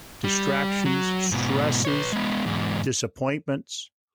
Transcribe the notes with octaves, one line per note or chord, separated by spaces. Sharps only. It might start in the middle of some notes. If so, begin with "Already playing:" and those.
G3
F#3
G#2 B2
B4 C#5
G#3 B3
E2 G#2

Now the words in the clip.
distractions, stresses, disappointments,